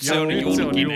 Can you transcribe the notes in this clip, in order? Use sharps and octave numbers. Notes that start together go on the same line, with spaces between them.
D#3
C2
F#2
D1
F#2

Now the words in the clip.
se on nyt julkinen. se on